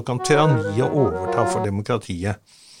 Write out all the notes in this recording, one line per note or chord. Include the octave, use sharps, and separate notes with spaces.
F#4
D#4 C#5
B4
D#3 A#4
D#3 B4
F#3 B4
F#3
G#4
F#3 A#4
F4 A#4
F#3